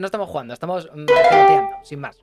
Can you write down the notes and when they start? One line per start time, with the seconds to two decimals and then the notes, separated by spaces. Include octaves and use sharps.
1.08 B4
1.16 E5
1.24 F5
1.32 G4